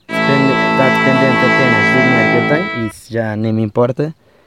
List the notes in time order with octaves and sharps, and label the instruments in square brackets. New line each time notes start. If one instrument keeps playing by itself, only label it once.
[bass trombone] A1 [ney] A3 [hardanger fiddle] E4